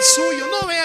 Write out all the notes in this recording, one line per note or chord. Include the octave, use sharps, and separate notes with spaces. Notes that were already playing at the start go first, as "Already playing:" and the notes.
Already playing: C5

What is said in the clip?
suyo, no vea